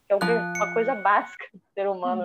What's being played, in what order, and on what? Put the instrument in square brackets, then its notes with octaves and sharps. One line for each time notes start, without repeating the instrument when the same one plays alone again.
[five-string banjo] F3 [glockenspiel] F#6
[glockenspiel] C#7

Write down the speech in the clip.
Que é uma coisa básica do ser humano.